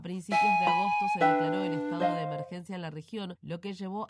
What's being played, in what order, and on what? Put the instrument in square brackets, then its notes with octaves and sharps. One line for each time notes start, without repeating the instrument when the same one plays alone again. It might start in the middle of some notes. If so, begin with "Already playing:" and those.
[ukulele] E5 [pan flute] G#5
[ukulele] B5
[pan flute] D4 [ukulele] B4 E5 G5
[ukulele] C5 D#5 F5